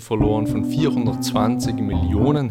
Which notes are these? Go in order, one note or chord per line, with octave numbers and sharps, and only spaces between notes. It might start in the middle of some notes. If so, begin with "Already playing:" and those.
B2 D4
B2
B2
B2 C4
B2 B3
B2 C4
E2 C4
B2 D4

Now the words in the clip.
verloren von 420 Millionen